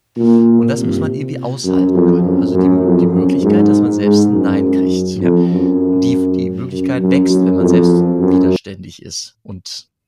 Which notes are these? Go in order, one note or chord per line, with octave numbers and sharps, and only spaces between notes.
A#2
C3
F#2
F2
F#2
F#2
F2
F#2
G#2
G#2
F#2
F2
F#2
F#2
F#2
F#2
F2
F#2